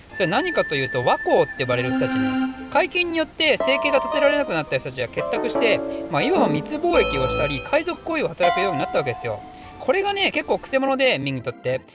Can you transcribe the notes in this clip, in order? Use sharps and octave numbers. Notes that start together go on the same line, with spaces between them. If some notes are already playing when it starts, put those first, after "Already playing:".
A6
C4 G5 F6
D5 E5 A#5 C6
D#5
C5 D5 E5 C6
D#4 F#4 A4
C#4 E4 F#4 A4 C#5 D5
A#4 D#5 F#5
G#3 A#3 C4 D4 A4
A1 B4 C#5 A5 E6 D#7 G7
F5 F#5 B5 C6